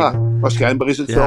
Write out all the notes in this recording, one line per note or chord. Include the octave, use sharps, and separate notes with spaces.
A#2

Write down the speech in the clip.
Ja, waarschijnlijk is het Ja.